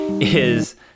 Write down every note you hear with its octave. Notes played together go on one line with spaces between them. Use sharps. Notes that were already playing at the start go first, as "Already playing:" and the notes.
Already playing: D#4 G4
G3
G3
D#3